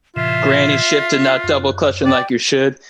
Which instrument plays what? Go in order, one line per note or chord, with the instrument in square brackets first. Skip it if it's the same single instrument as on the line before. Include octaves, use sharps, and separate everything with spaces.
[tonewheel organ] A2 C3 E3 [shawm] F4 [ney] E5
[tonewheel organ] C#4
F#2
[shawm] D5 [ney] G5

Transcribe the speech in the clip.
Granny shifted, not double clutching like you should.